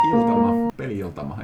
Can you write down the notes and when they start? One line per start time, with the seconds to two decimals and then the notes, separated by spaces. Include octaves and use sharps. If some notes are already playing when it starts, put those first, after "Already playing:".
Already playing: A#5
0.13 A#3
0.36 A#3